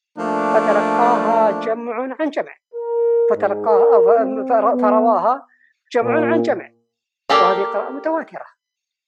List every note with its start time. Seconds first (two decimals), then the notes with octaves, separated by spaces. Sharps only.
0.18 F3 A3 A#3 D4
2.75 A#4
3.35 G#2
3.68 A#4
4.17 C4
4.72 B3
6.03 A#2
7.30 A#3 G4 A4 A#4 D5